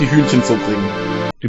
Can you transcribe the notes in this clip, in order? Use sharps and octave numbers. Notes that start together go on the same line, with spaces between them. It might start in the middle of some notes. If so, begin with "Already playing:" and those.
Already playing: G3 D4 A4 C5
A2 F3 D4 A4 C5